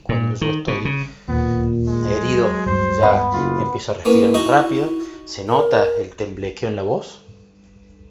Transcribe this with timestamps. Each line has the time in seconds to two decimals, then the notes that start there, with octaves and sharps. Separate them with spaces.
0.09 A#2
0.41 D#3
0.68 B2
0.85 C#3
1.28 D1 D#2 A#2 B3
1.88 G#3
2.22 F#3
2.66 D1 G2 G#3 C5
3.03 B3
3.33 F#1 F4
4.05 A#3 B3 C#4 E4
4.34 D#4 F#4 D#5
5.49 A#4